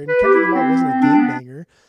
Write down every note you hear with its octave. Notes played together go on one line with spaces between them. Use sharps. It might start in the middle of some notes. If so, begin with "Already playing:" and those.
B4
G4
E4
C4
C4
D4
B3